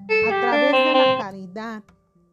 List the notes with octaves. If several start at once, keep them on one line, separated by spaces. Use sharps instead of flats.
A4
G4
D4
C4
C4